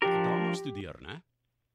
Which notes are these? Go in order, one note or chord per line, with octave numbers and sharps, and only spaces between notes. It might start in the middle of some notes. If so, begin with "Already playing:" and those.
F3 D4 G4 A#4